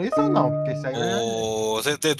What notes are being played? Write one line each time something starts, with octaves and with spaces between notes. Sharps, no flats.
D3 D#5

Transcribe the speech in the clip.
isso ou não? Porque isso aí é.